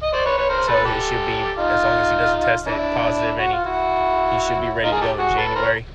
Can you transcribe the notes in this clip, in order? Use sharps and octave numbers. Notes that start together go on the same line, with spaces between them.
D#5
C5 D5
B4 C#5
B4 C#5
A#4 C5
A4 B4
G4 A4
D#4 F4
D4 E4
F#4
F4
E4 F#4
D#4 F4
G#4 A#4
G4 A4
F#4 G#4
A4 B4
A#4 C5
C#5